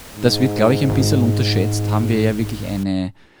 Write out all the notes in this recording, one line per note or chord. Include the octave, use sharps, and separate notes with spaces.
G#2
G#1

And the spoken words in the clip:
das wird, glaube ich, ein bisschen unterschätzt, haben wir ja wirklich eine,